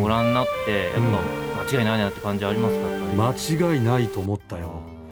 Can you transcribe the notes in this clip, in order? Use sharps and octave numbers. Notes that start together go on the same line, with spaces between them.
D5
C5
D3 A3 C4 A#4
G3 D4 A4
G4
A4
G4